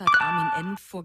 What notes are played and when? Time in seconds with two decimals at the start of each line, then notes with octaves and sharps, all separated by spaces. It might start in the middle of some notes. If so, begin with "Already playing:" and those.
0.07 D6
0.14 F#6
0.21 A5